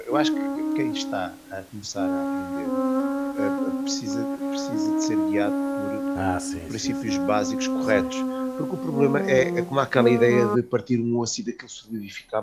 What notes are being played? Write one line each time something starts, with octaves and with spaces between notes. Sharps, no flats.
D#4
C#4
D#4
C#4
C#4
C4
C#4
C#4
C4
C#4
C#4
C#4
D#4
C#4
C#4
C#4
C4
A#3
G3
F3
A#3
G#3